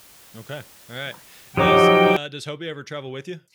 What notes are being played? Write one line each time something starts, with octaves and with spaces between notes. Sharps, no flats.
F3 F#3 D#4 G4 C#5 G5 D6